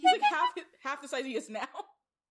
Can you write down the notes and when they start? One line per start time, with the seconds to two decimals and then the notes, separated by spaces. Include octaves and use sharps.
0.05 F#5
0.22 G#5
0.41 B5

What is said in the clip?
he's like half half the size he is now.